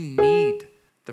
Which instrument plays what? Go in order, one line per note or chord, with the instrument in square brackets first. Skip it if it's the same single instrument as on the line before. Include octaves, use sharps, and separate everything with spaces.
[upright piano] G#4